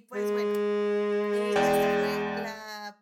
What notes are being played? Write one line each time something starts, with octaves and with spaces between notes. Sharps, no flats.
G#3
E2 D5 G5